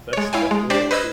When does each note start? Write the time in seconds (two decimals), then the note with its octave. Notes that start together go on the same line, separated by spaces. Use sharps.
0.13 G#3 C#5
0.33 E4 C#5 F5 G5 G#5
0.51 G#3
0.70 D4 G4 C5 D5
0.91 B4 C5 D#5 E6 G#6